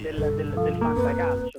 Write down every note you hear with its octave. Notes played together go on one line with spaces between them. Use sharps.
B1 G2 D3 A4
F3
A#3
F#2 C4 B4